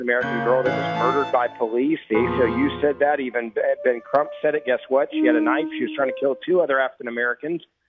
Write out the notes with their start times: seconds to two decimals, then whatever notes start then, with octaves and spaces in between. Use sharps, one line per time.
0.21 C#3 A#3 F#6 G6
0.65 A2 E3 C#4 F5 F#6
0.96 A5
2.14 E2 A#2 F3 G#4 B4 C#6
3.77 D5
5.12 D#4
6.00 C5